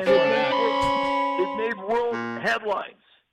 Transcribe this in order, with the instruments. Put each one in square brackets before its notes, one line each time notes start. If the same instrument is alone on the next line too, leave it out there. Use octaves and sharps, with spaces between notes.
[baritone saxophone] C#4 [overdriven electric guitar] D4 [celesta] C5
[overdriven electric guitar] B5 C6
[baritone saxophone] A#2